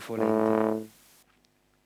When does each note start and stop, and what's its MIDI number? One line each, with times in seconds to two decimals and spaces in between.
0.18 0.82 45